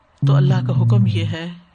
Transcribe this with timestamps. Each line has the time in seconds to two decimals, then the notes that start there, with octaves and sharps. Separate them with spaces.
0.22 C#3
0.50 B2
0.76 A#2
1.03 G#2